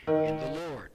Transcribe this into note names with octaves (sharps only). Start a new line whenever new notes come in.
D#3